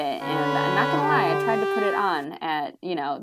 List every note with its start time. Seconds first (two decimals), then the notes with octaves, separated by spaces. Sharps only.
0.20 D3 C#4 B4
1.02 G4